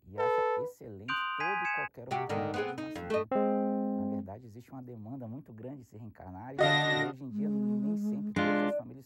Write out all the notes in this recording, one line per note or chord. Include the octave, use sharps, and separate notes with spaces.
A4 B4
C6 D#6 F#6 G6 D7 F7
G#5 G#6 B6 C7 D#7
G#6 C#7 D#7 E7
C3 F#4 G4
G#2 D3 D#3
B3 C4 G#4
D#4
F2
A3 D#5
G#3 C4
D3 D4 F#4 D#5 F5 A#6
G#3
G#3 D4 F4